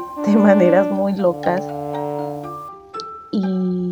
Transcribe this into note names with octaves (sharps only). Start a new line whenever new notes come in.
D4
D3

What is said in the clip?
de maneras muy locas y,